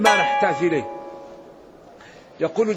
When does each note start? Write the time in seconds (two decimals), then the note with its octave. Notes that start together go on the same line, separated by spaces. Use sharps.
0.05 C#5 D5 G#5 B5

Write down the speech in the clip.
ما نحتاج إليه. يقول